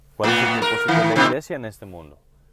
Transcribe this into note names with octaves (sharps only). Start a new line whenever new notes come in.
A2 B3
A#4
D#3 E3
C3 D#3 C4